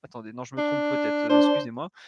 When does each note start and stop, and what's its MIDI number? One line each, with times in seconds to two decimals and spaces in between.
0.58 1.27 62
1.29 1.59 62
1.29 1.61 72